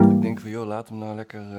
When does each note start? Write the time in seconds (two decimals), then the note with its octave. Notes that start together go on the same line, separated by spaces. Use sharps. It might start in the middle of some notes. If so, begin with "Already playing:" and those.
Already playing: G#2 E3 G3 A#3